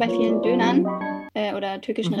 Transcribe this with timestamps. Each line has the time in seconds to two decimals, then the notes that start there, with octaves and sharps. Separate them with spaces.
0.07 G3 A#3 B3 F4 A#4 C#5
0.27 G3 B3 E4 G#4 D5
0.43 F#3 G3 F4 A4 C5
0.59 F#3 B3 C4 D#4 F4 G4
0.85 D#5 G5 B5 C#6
1.01 G3 D4 A5 G#6 C#7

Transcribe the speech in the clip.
bei vielen Dönern äh, oder türkischen mhm.